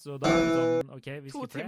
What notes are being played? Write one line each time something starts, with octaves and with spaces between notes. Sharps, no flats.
E3